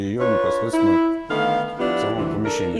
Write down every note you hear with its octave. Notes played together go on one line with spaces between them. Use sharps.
D4 F4 B4 C#5
E4
D3 D#3 A3 B3 F5
F3 B3 D4 E4 F4 G4
D2 G2 C3 E3
D4 A4 A#4